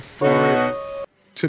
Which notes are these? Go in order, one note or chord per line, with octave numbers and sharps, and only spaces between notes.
B2 B3 D#4 F#4 C#5
D#5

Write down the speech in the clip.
for it to